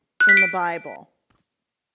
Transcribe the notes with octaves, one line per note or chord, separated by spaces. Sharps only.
F#6
B6
D7